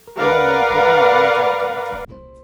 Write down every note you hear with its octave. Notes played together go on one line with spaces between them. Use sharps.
A#4 B4 D5 F5 F#5